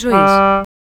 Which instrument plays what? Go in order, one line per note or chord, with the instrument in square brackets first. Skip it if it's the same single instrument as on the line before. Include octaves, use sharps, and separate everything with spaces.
[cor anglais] G3